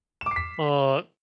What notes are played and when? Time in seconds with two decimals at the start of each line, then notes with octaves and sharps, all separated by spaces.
0.21 E7
0.26 D6
0.31 C7
0.36 B6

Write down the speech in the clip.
어